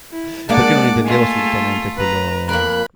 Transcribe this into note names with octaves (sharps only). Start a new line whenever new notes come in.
E4
G#3 A#3 D4 D5 F#5 A5 D6
A3 F4 G#5
B4 A#5
F2 A#3 A#4 B5 F#6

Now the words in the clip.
perché non intendevo assolutamente quello